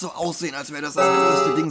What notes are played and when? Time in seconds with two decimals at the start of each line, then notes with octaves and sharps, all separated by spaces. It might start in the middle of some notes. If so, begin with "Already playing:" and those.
0.98 C#3 F#3 G4 G#4 C#5 G5 E6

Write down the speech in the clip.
so aussehen, als wäre das das größte Ding